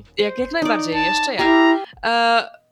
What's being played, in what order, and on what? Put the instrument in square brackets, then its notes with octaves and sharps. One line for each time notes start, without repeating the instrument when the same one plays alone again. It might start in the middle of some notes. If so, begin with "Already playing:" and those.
[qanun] C5
D#4 D5
[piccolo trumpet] A5
[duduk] E4 [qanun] G4 E5 F5 [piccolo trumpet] A#5